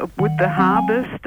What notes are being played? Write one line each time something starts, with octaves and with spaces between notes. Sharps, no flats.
D#3 F#5
F5
F#3 C4 F#5
G#5